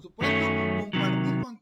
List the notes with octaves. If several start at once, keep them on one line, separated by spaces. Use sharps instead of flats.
F#2 D#3 F#3 A3 C#4
C3 D#3 F#3